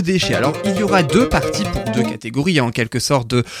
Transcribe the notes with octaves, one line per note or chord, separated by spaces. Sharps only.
G3
F3
D#3
F3
G3
F3
D#3
F3
D#3
D#3
F3
D#3
D#3
F3
G3
A3
A#3
D#4